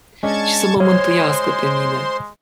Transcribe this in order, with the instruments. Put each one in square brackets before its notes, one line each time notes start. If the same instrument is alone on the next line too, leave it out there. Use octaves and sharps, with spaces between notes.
[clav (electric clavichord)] G#3 C#4 D4 [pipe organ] A5 C#6 G#6
[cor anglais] G#3 [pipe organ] C5 C6 [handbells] C#5 [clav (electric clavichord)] F5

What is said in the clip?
și să mă mântuiască pe mine,